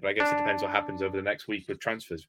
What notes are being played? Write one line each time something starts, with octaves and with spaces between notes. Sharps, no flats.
D4